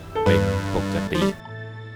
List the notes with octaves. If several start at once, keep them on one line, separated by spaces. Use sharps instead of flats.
A4
G2 B4
F3
G3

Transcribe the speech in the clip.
เป็นปกติ